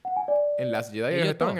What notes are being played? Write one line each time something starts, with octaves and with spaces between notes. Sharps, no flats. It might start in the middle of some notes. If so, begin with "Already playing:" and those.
F#5
G#5
D5